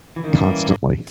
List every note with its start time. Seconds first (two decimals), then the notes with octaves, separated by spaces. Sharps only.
0.16 E3
0.24 D#3 G3 A#3 C#4
0.35 D#3
0.45 E3